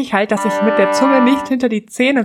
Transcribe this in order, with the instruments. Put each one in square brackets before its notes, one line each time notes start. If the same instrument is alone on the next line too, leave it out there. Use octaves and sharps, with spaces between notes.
[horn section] G3 D4